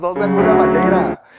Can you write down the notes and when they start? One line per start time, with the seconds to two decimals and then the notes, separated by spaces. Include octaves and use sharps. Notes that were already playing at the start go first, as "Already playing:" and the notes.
0.16 C#3 F#3
0.38 D2
0.61 D2
0.83 F3